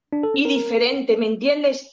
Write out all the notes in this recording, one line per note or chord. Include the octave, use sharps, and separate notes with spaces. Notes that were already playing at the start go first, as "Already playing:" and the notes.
D4
A4
C#4
A#4
A#4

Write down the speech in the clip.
y diferente, ¿me entiendes?